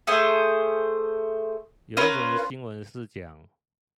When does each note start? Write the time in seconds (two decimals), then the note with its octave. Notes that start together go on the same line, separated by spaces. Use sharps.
0.07 A3 G#4 C5
1.97 C#4 F4 A#4 B4